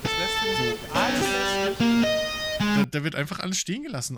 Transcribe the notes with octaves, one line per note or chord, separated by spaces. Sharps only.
A4
B3 C#5
G4 D5
A#3
D#5
G#3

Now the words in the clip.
Das lässt du denen So, wirklich das- alles das- durchgehen. Da, da wird einfach alles stehen gelassen.